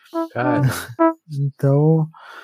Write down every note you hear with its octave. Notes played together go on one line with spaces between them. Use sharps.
E4
D4
E4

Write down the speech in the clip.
Cara. então,